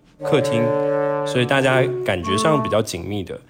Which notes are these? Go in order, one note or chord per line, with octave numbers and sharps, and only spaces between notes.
D3 C#5
F#4
A3 C#6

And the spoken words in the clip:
客厅，所以大家感觉上比较紧密的。